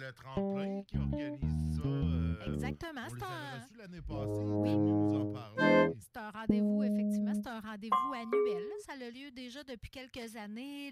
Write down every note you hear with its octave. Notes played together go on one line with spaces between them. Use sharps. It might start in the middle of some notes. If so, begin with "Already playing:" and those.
G3
C#2
D4
D#2
C#3
E2
D2
G#2
E2 G#3 D4 C5
G#3
F#5 C6 D6
G#4